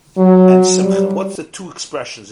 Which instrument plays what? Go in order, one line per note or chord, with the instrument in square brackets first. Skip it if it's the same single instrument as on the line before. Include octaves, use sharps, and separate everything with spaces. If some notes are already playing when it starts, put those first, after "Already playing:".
[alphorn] F#3
G3